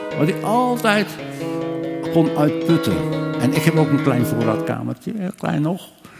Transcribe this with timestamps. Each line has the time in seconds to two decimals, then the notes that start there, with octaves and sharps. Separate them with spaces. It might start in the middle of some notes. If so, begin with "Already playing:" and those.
Already playing: G#3 D#4 B4
0.11 D#3 C#5
0.32 D#4
0.54 D#3
0.76 D#4
0.97 A3 G#5
1.19 C#3
1.40 E3
1.61 C#3
1.83 C#3
2.05 E3
2.26 A3
2.48 E3
2.61 C#6
2.69 C#4 B5
2.91 D#3
3.12 C#4
3.33 D#3
3.55 D#3 B5
3.77 C#4
3.98 D#3
4.20 G#3
4.41 E3 G#5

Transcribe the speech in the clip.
Waar hij altijd kon uitputten. En ik heb ook een klein voorraadkamertje, heel klein nog.